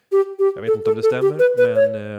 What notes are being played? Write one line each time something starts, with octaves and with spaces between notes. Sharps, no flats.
G4
G4
A4
A4
A4
G4
B4
B4
C#5